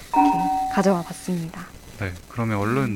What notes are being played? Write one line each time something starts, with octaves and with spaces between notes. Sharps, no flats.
C#4 A#5